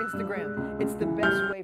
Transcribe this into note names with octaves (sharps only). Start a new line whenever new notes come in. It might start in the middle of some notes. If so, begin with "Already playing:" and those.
Already playing: E6 F#6
G2
G#3
C#2
C#2
E3
G3 F6 G6